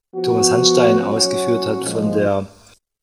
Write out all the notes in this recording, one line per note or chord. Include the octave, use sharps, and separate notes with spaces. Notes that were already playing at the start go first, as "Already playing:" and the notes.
F3 B3 F#4
F#3 C#4 F#4
A#2 F3 G#3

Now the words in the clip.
Thomas Hanstein ausgeführt hat von der